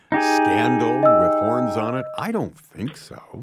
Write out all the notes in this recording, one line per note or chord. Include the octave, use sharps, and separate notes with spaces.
D#4 G4 G#4
D#5 E6